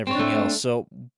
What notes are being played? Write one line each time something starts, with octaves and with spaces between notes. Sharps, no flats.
A3 C4 D4 C#5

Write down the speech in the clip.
everything else. So